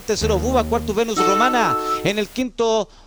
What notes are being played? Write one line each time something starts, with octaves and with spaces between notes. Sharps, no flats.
D#2
D#4 F#4 A4 E6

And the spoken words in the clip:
Tercero, Búa. Cuarto, Venus Romana. En el quinto,